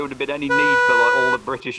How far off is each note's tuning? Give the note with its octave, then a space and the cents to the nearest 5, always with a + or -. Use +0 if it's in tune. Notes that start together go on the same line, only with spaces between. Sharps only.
B4 -10